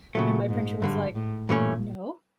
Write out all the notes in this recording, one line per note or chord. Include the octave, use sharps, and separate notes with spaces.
A#2 C#3 F#3 A3
G#2
G2 D3 G3
A2
G2 A#2 E3 A3 C#4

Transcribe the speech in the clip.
And my printer was like, no.